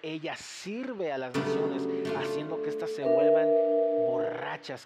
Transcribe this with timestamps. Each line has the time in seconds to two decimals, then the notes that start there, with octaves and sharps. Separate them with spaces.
1.34 C#3 F#3 G3 A3 B3 D4
2.05 A3 D4 F4
3.02 D4 A#4 B4 E5